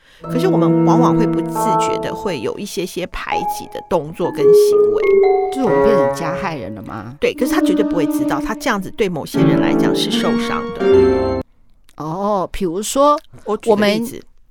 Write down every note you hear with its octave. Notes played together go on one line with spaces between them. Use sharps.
E3 A#3 E5
A3
G#5
D#4
G#4
A4
G4
F#5
C#3
D4 D#4
D3 E3 G3 A3 C#4
A#3 A#4 C#6
F#3 G3 A#3 C4 G4 F5
C2 F#2 A3 C4 A4 C7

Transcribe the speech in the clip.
可是我们往往会不自觉的会有一些些排挤的动作跟行为，就是我们变成加害人了吗？对，可是他绝对不会知道，他这样子对某些人来讲是受伤的。哦，比如说我举个例子，